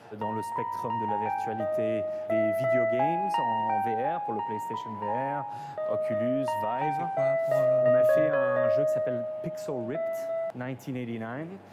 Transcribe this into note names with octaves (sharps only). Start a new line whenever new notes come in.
A#5
A#5
B5
A#5
G#5
G5
D#5
E5
E5
G#5
A#5
G5
G#5
A#5
B5
A#5
G#5
D#5
D#5
A#5
G5
E5
D#5
D#5
C#5
C#5
D#5
E5
E5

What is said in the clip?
dans le spectrum de la virtualité des video games en VR pour le PlayStation VR, Oculus, Vive. Quoi pour, on a fait un jeu qui s'appelle Pixel Ripped 1989,